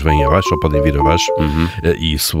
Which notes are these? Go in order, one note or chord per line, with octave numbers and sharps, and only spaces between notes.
A5
A4 C#5
C#6
F#4 C6
A4 C#5
E4 A5
A4 C5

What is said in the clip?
vêm abaixo ou podem vir abaixo, uhum. Eh, e isso,